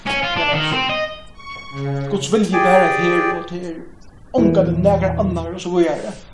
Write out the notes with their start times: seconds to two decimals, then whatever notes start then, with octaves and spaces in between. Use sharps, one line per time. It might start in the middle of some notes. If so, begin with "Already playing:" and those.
0.06 C#4
0.22 F4
0.36 D4
0.53 D#3
0.72 C4
0.89 D#5
1.33 C#6
1.70 C#3
2.53 G4 G#4 D5 G5 G#5
4.38 E2 A#2 E3